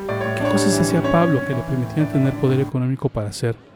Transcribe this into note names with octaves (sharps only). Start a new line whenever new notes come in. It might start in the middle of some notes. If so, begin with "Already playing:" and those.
Already playing: G3
A2 D5
A2 C#5
D4 C#5
G3
E3
C#4
C#4 C#5
C#4
C#4
E3
E3
A2
D4 D5
D3 E5
D5
D3
A2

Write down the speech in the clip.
¿Qué cosas hacía Pablo que le permitían tener poder económico para hacer